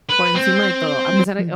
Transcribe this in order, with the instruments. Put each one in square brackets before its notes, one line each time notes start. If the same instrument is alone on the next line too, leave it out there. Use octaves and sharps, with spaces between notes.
[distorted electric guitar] B4
C4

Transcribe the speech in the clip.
por encima de todo, a pesar de, Ujú.